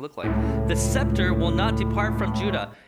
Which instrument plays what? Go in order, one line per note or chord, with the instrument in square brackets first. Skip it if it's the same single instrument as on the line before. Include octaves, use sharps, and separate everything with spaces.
[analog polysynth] C#2 A2